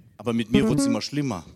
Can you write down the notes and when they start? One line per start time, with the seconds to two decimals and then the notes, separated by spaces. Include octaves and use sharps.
0.54 G#3
0.62 A3
0.70 D3
0.78 C#4